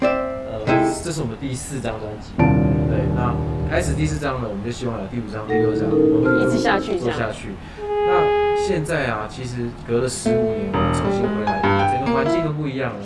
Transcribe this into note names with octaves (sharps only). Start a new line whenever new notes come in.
C4 D5 E5
C3 G#3 D#4 E4 A4
D#1 C2 D4 F4 A5 D7
A#2 A3 D#4 A4 F#5 A#6
D#3 E4 G#4
C#4 D#4 A4 A#4
C4 F#4 C5 A5 F6
E6
G#4
A3
E1
G3
G#3
G#5
G2
G5
A#3
E4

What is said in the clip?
呃，这是我们第四张专辑，对对。那开始第四张呢，我们就希望有第五张、第六张，我们会一直下去做下去。那现在啊，其实隔了十五年，我们重新回来，整个环境都不一样了。